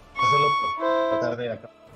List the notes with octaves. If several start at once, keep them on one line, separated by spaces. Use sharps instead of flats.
C#6
E4 C5